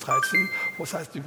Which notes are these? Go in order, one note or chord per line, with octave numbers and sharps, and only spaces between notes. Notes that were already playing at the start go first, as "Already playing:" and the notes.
D6
G6
C7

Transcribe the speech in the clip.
13, wo es heißt,